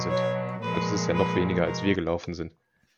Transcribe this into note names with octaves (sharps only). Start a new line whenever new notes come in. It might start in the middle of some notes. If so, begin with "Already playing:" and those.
Already playing: B2 F#3
C#5
A#2 F3 G#3 B4
B4
B2 A#4